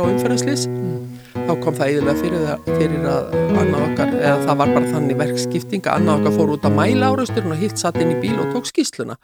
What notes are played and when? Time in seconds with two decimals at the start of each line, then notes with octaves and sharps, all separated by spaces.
0.03 B2
1.35 B2
2.01 D#2 D#3
2.67 E2 E3
3.32 E2 E3
3.49 G#3
3.54 F#2 F#3
3.77 B2 B3
3.98 C#4
4.12 B3
4.25 C#3 C#4
4.65 B2 B3
5.96 G#2 G#3
6.63 G#2 G#3
7.29 A2
7.95 B2
8.28 C#3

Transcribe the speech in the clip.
á umferðaslýs, Mm. þá kom það yfirlega fyrir, fyrir að annað okkar, eða það var bara þannig verkskipting að annað okkar fór út að mæla áreisturinn og hitt satt inn í bíl og tók skýsluna.